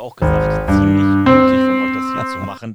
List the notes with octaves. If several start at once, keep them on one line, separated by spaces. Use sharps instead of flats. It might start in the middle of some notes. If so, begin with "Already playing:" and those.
G#1
G2
C4